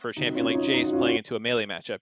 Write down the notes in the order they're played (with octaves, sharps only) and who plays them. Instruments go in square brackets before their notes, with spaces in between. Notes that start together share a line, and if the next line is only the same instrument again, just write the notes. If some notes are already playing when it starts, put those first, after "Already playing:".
[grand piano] C3 D#3 F#3 D#4
C#4 F4
D#4
D#4
F#4
C#4 F4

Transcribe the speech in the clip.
for a champion like Jace playing into a melee matchup?